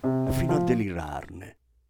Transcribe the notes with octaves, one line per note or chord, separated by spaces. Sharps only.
C3
C3
F3